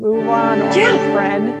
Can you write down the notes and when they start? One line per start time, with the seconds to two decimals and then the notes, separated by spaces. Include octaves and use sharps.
0.15 A2 D3 C#4 D4 G4 A4